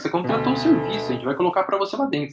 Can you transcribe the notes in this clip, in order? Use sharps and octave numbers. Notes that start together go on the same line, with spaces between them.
D2 B2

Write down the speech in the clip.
Você contratou o serviço, a gente vai colocar para você lá dentro.